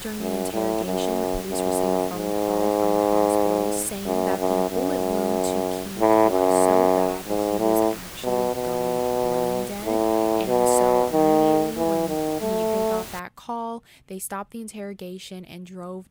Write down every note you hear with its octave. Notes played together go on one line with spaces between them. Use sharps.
F#2
A2
F#2
F#2
G#2
F#2
F#2
F#2
A2
F#2
G#2
A2
B2
B2
A2
B2
D#3
E3
D#3
A3